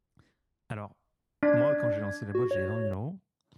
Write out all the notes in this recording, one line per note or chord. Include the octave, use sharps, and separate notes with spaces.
D4 G#6
F#4
C#5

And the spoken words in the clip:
Alors, moi, quand j'ai lancé la boîte, j'avais 20 000 euros